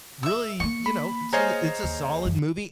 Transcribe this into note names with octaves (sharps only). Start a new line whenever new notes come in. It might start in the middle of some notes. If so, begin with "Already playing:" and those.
E5 E6
A#3 B3 C#6
B5
G#4 C5 C#5 D#5 F5 A#5
D#2
F#2 F3